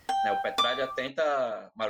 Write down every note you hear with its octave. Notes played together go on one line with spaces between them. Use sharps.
G5
D6